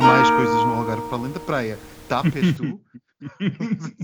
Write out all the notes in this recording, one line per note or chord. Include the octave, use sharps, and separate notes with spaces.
A#3 D#4 A#4 A#5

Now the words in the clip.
mais coisas no Algarve para além da praia. Tapa és tu?